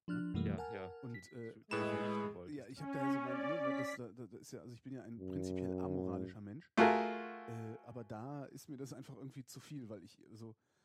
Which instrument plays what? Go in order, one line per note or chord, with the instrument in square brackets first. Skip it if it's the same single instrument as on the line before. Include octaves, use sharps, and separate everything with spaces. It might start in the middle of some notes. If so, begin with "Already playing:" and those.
[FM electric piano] F3 D4 F6 F#6
F#2 B2 E3 G3 A3 A#3
A#4 F#5 G#5 A5 F6
B6
[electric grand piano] A2 E7 [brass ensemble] G#3 [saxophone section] E4 B4 [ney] G#4
[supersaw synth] C#4
D5
B6
[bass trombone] F#2
[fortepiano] A3 F4 F#4 G#4 A#4